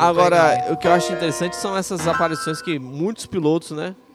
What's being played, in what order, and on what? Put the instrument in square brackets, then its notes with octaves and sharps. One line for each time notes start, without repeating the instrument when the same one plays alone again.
[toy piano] A#4 C#6
F#5
[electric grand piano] F4 A#4 D#5
[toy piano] D5
[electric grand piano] E2 D#3
[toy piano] G#5 C6 [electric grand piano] E6 F#6 G6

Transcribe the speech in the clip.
Agora, o que eu acho interessante são essas aparições que muitos pilotos, né,